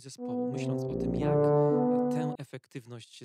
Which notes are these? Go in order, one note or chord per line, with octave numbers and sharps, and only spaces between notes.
B3
C3
A#1
D3
B3